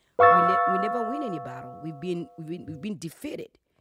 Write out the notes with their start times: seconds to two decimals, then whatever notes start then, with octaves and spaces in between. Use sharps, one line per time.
0.19 B4 F5 C#6 E6 A6